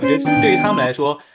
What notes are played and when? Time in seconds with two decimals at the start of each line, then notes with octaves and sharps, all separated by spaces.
0.02 C#4 C5
0.25 D#3 B3 D4 G5
0.68 C6